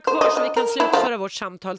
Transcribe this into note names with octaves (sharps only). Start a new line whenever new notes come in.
C5
D#5
D#5
A#4
E4
F3